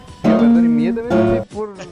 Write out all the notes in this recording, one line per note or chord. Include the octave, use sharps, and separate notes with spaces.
F#3 A3 D#4 F4 C5 D#5
A#3
A2 F#3 F4